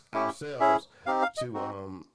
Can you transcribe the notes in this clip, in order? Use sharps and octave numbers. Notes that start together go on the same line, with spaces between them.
A3 C#4 E4 G4
C#4 E4 G#4 E5
C4 D#4 G4 F5
F5
D#5
C4 D#4 F#4